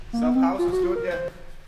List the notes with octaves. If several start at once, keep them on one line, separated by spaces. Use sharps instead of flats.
A#3
B3
C4
F4
F#4
F4
A#4
C5